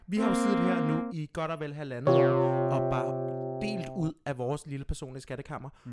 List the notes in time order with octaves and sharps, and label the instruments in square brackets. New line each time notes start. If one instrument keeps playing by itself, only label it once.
[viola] A#3 C4
[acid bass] C3 [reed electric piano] F4 G4 C#5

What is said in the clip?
Vi har jo siddet her nu i godt og vel halvandet år, og bare delt ud af vores lille personlige skattekammer, mm.